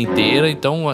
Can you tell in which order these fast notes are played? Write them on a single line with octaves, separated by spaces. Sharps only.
F#3 F#2 F3 D#3 A3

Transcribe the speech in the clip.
inteira, então